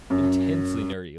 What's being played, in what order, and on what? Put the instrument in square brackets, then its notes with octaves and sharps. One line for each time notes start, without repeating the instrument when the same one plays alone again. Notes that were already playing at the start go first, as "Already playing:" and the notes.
[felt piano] F#2